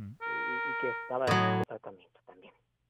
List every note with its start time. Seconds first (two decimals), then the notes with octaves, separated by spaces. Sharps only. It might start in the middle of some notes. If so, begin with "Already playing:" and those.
0.22 A#4
1.27 A2 F#3 D#5